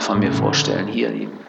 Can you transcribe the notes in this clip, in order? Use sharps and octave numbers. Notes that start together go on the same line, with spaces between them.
A2
C#3
E3
D3